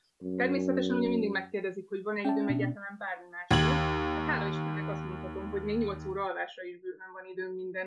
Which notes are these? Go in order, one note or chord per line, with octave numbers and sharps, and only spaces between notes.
F#2
C#4 D5 E5 G5 A5
B2 D4
D#2 G#6 F#7